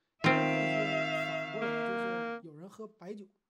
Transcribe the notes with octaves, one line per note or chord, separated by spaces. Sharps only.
D#3 C4 F4 E5 F5 D7
A#3